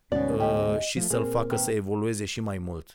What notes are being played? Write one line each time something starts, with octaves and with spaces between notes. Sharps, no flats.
D2 G#2 B2 B3 C#4 D5
C#4 G4 D#5
F3 A3
A#2 C4 G#4 A#4
D#3 B4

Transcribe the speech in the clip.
uh, și să-l facă să evolueze și mai mult.